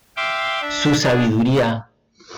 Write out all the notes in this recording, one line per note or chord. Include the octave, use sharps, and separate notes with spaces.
E5 F5 G5 C6 D6
D4 E5
D4 G#4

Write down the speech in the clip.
su sabiduría